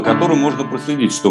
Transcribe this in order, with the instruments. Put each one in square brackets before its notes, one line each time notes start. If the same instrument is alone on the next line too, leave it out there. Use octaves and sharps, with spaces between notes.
[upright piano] D3 A3 E4